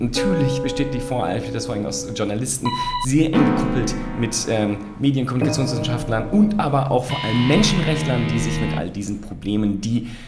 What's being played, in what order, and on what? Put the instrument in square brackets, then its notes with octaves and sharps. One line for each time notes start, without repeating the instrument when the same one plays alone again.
[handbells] C#4 B4
[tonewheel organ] B5
[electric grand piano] D#3 F#3 A3 B3 C4 D#4
[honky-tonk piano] A1 D#3 D#7
[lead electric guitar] D#2 B5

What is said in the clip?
Natürlich besteht die Voreifel, das vor allem aus Journalisten, sehr eng gekoppelt mit ähm, Medien- Kommunikationswissenschaftlern und aber auch vor allem Menschenrechtlern, die sich mit all diesen Problemen, die